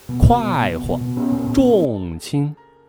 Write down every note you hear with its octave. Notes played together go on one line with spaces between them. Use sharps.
B2
B2
B2
B2
B2
B2
B2
A#2 B3 C#4
A#2
A#2
A#2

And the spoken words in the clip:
快活，重轻，